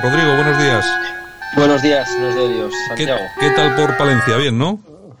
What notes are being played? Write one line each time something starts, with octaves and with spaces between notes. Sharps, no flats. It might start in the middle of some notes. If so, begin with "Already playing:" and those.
Already playing: F#5 G#5
F4
G5 A5
F#4
G#5 A#5
G5 A5
G4 G#5 A#5
F#5 G#5
F5 G5
D#5 F5
C#5 D#5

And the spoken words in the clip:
Rodrigo, buenos días. Buenos días, nos de Dios, Santiago. ¿Qué, tal por Palencia? Bien, ¿no?